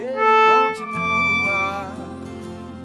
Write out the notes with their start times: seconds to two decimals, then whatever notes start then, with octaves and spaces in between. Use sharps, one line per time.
0.16 A4
0.79 D6